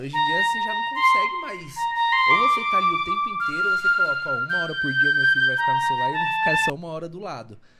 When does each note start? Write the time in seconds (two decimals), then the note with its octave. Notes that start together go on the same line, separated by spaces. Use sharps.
0.14 A#5
0.67 A#5
0.95 C6
1.76 A#5
1.95 A#5
2.12 C6
2.31 D6
3.40 F6
4.49 G6
5.58 A#5
6.13 A5